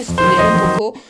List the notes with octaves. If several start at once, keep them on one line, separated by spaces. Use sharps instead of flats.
F2
C5
D#3 F#3
F2 D#5
D#3 F#3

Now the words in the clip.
estudiar un poco